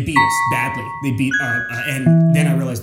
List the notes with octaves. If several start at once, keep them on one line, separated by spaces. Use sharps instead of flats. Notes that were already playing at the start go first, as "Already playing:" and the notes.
A#5 C#6 B6
F#6 G#6
E3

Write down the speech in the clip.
beat us badly. They beat, uh, uh, and then I realized